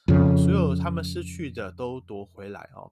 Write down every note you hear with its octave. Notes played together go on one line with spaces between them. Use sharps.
F2 C#3